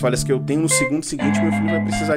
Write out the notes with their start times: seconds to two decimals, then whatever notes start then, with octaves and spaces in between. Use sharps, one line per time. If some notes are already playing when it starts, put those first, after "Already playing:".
Already playing: D3 A3 D4
0.71 C5
1.19 G#2 G#3 B3 D4 D5
1.35 E5
1.52 F5
1.68 E5
1.92 F5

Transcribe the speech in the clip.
falhas que eu tenho, no segundo seguinte meu filho vai precisar